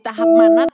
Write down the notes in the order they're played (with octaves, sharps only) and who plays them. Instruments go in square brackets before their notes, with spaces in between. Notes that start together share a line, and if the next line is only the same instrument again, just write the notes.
[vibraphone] E4 E5